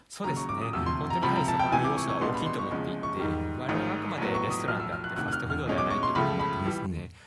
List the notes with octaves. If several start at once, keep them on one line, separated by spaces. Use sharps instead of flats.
D#2 C#3 F#3 A#5
C#6
D6
D#6
D2 C3 F3 E6
C6
A#5
C#2 C3 F3 B5
A#5
A5
G5
C#2 C3 E3 G#5
D6
C#6
C#6
C2 B2 G#3 B3 D4 C6
B5
C6
C#6
F#1 E2 C#3 F3 G#3
C#6
G#2 D#3 G3
A1 G#2 D#3
A#1 A2 F#3 B3
C#6
D#6
B1 A2 F3 F6
E6
F6
F#6
D2 C3 D#3 F#6
F#6
F6
F6
E2 B2 G#3 C#4
D6
C#6
C6
C#2 C#3 F3 A3 B5
B5
E3 G3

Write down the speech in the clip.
そうですね。うん、本当にやはりそこの要素は大きいと思っていて、うん、我々はあくまでレストランであって、ファストフードではないということもあってですね、